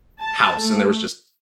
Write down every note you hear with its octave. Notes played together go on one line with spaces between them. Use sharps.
A5
A3